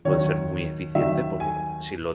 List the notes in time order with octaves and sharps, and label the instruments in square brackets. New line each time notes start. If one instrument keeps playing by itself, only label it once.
[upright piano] D#2 D#3 F#3 C#5
D#2 D#3 F#3 E5
G#5